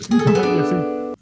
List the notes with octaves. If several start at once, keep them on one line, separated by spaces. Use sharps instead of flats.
G#4
A4
E5
B3
D4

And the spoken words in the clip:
Ay, así.